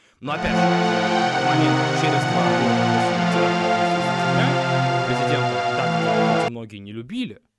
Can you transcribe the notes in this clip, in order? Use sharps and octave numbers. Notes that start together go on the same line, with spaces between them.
A2 F3 F#5
F#5
G5
C3 D#3 F#5
A#2 F3
A2 F3 F5
C3 F3
B2
A2 E3